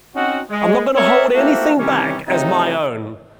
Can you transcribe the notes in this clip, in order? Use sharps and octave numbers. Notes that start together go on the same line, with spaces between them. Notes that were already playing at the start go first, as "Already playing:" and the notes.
C4 C#4 D#4 F#4
G#3
C4 A#4 C#5 D5 E5
A3 A#3 C4 E4 F#4 G4
C3 D#3 E3 G3 C#4
C3 E3 F#3 A3 C4 D#4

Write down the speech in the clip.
I'm not going to hold anything back as my own.